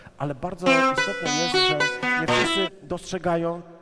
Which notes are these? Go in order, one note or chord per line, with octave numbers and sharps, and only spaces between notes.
C4
B4
B3
F#4
B4
B3
A#2
E4